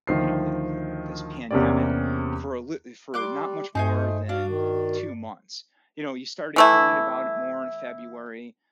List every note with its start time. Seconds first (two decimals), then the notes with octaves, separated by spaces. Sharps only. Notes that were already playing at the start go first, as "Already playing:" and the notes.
0.07 D2 D#3 F3 C7
1.51 E2 C3 A#3 C#4 G4 D5
3.14 G3 C6 D6 F#6
3.75 G2 A3 D#4 C5 G#5
4.29 D4 F#4 F5
4.48 D#3
6.56 E3 A3 E4